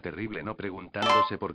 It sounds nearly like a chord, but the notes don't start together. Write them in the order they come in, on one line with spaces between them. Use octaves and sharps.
A4 D5 C6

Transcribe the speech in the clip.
terrible no preguntándose por